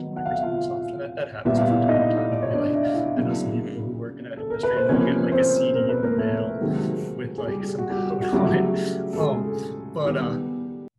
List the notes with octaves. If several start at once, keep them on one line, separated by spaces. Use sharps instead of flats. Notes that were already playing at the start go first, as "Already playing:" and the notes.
Already playing: D#3 F#3 B3 D#4
F#5
F5
E5
F4 F5
A#2 G3 B3 E5
F5
E4 E5
D#4 D#5
D5
C#5
D4 D5
E5
F5
E4 E5
C#3 F#3 A#3
A4
A#4
B4
C5
C3 F3 A#3 C#4 C#5
C4 C5
A#4
B4
A#3 A#4
A3 A4
C3 D#3 F#3 G#3 A#3 G#4
G#4
G3 G4
F#4
G3 G4
F#4
C#3 F#3 G3 A3 G4
A4
G#3 G#4
D#3 G3 B3 G4